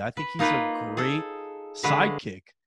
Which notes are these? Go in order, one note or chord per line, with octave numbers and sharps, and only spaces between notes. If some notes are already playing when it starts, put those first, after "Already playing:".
B4
A#3 D#4 F4 B4
G#4 A4
D3 G#3 C#4 B4 F5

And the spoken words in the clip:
I think he's a great sidekick.